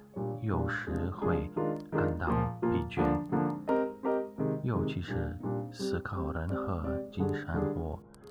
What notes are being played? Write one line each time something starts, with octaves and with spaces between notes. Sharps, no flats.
A#2 G3 D4
A#2 G3 D4
C3 F3 G#3 D4 G#4
C3 F3 G#3 D4 G#4
D#3 G#3 D4 F4 A#4
D#3 G#3 D4 F4 A#4
A#2 F3 A#3 F4
A#2 F3 A#3 F4
D3 F3 A#3 D4
D3 F3 A#3 D4
C4 G4 A#4 D#5
C4 G4 A#4 D#5
C3 D#3 G#3
C3 D#3 G#3
A#2 G3 D4
A#2 G3 D4
G3 C4 G4
G3 C4 G4
C4 G4 D5
C4 G4 D5
D3 G3 D4 G#4
D3 G3 D4 G#4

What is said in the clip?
有时会感到疲倦，尤其是思考人和精神或